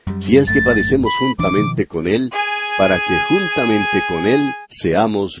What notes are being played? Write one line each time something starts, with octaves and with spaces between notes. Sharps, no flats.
F#2 G3
G#1 F#2 A3 A6
B5
D1 E3 D4 D6
B2 D#3 F3
G#4 G#5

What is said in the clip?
si es que padecemos juntamente con Él, para que juntamente con Él seamos